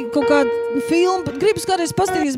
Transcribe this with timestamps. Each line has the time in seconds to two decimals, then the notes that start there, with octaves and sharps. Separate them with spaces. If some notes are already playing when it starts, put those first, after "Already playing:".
Already playing: A#4
0.21 A#4
2.08 F#4